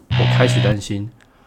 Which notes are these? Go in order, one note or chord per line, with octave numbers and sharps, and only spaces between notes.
B1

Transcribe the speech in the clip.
我开始担心，